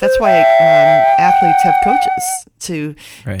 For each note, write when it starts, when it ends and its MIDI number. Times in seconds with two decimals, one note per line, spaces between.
0.02 0.22 72
0.24 1.11 76
0.24 2.07 79
1.23 2.35 78